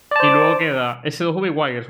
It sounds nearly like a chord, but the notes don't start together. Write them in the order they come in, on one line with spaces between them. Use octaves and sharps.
D5 A5 C5 D6